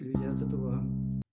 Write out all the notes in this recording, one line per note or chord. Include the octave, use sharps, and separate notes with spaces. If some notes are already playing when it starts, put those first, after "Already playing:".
C2